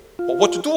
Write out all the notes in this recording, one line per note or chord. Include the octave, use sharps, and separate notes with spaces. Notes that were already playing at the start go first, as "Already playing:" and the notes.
F4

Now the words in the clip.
Well, what to do